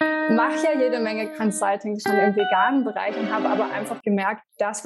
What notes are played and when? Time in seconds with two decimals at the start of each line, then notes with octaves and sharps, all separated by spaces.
0.01 D#4
2.06 G4
2.39 F#5
3.04 C4 D#4 G4 C#5 E5 F#5
3.67 C#3 C4 D4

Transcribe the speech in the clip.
mache ja jede Menge Consulting schon im veganen Bereich und habe aber einfach gemerkt, das,